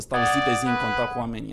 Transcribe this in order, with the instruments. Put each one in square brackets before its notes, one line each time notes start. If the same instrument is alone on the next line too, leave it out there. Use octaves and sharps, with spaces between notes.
[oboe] D5 [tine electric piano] F#5 D#6 G#6
[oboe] B4